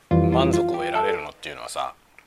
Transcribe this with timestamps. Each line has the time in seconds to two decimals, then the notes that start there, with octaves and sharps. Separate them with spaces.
0.11 F2 E3 G3 F4
0.32 F4
0.53 F4
0.74 G4
0.95 A4